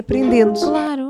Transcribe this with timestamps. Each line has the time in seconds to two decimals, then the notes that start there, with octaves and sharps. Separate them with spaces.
0.10 G#3
0.28 F4
0.44 G#3
0.62 F4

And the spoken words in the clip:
aprendendo. Claro.